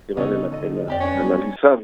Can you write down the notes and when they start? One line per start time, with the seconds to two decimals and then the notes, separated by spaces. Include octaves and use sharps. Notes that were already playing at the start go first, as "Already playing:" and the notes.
0.17 C#3 B3 C#4 D#4 A4 C#5 D#5
0.52 D3 A4 D#5
0.88 F2 C4 G4 D5
1.00 C#4 D4 B4
1.15 G3 G#3 B3